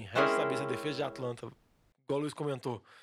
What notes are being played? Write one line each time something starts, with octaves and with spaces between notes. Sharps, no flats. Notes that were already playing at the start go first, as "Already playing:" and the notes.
G#3 C4 C#4 E4 G#4 A#4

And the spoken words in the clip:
Resta saber se a defesa de Atlanta, igual o Luiz comentou,